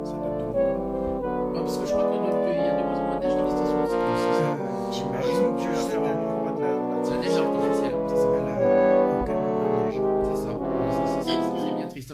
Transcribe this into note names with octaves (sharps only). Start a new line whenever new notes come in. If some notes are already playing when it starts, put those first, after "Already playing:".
Already playing: D3 F3 A3
D5
E3 G3 C4 C#5
C5
D3 F#3 B3 B4
A#4
E3 G#3 B3 D5
D5
D3 F3 G#3 C#4
D3 F#3 B3 D4 C#5
A#4
F3 A#3 D4
B2 G3 A#3
F3 A#3 C#4 B4
A#4
C#3 E3 A3 C#4 A4
A4
B2 F#3 B3 D4 A4
A#4
F3 G#3 C#4 A#4
A4
C#3 E3 G#3 B4
E3 G3 B3 D4 C#5
D3 F#3 A3 C#5
G#4
C3 D#3 G#3 G4
C3 E3 G#3 C#4 F#4
F4
C3 F3 G#3 B3 E4
D#4